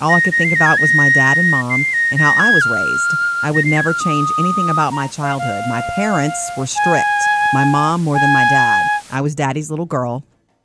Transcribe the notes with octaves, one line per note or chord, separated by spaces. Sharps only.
A#6
A#6
C7
A#6
G#6
A#6
C7
A#6
A#6
G#6
F6
A#6
C7
G#6
F6
D#6
A#5
F5
F5
G#5
G#5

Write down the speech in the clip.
All I could think about was my dad and mom and how I was raised. I would never change anything about my childhood. My parents were strict, my mom more than my dad. I was daddy's little girl.